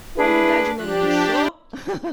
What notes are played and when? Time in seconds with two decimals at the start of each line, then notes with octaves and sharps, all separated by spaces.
0.16 D4 E4 G#4 B4
0.78 F3 D4 G4 F#6